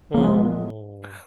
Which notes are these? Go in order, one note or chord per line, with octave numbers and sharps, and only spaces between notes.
F3 G#3 A#3 B3